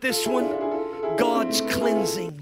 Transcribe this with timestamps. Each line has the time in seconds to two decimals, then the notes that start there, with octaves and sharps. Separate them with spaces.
0.09 F4 A4
0.25 E4 G#4
0.41 D4 F4
0.51 D4 F4
0.61 E4 G#4
0.71 F4 A4
0.93 A4
1.03 E4 G#4
1.18 D4 F4
1.34 C4 E4
1.49 A3
1.65 B3
1.81 E4 G#4
1.96 F4 A4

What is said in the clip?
this one. God's cleansing.